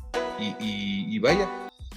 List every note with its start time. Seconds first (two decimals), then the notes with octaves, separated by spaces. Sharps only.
0.14 F#3 B3 E4 B4
1.28 G3 B3 F#4 B4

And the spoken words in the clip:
y, vaya,